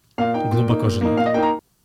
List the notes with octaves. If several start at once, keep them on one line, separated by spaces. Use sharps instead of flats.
A#2 F5
A#3 D#4 G5
A#2
A#3 D#4
A#2
A#3 D#4
A#2 F5
D#5
A#3 D#4 G5 A#5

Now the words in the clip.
Глубоко женат.